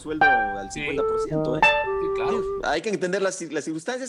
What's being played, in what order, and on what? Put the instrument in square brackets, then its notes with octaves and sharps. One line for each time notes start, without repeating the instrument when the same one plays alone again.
[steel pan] G5
[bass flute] A4
D#3
[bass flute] D5 [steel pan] A5
[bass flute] G4